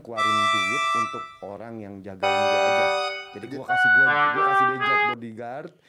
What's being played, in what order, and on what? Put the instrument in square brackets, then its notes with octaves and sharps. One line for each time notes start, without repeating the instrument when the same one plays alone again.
[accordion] E5 D6
[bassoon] G3 [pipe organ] F#5 D#6
[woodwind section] F#5
D3
G4
G#4